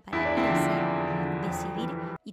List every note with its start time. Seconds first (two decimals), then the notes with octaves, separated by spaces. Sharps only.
0.12 E2 E4
0.25 D4
0.37 C4 E4
0.45 D3 F3
0.77 E2
1.10 D3 F3
1.43 F2
1.76 E3 G3